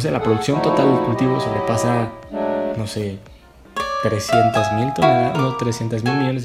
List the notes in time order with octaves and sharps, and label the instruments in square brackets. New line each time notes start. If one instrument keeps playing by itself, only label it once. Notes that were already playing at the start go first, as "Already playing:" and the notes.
[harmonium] G#4 A4 F#5
A#2 F3 A3 D#4 E4 F#4
F#3 E4 G4 D#5
F#3 G#3 A3 D4
[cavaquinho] C#5 D5
E5 F5
E5 G#5 D#6
E4 F#4 F5
A#4 D6
F#4 A4 G#5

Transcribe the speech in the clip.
sé, la producción total del cultivo sobrepasa, no sé, 300.000 toneladas, unos 300 mil millones